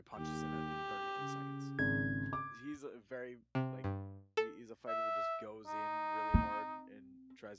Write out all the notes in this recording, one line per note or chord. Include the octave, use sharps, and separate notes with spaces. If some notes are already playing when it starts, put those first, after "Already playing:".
D#2 G4
C#3
G#1 G#6
D6
C3
G2
A4
E5
D#4
C4